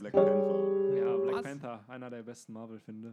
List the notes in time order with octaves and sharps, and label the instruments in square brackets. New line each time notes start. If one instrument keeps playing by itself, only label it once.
[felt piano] G3 G4 G#4 C#5